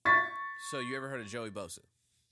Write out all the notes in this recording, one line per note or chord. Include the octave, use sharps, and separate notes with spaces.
C#6 A6 B6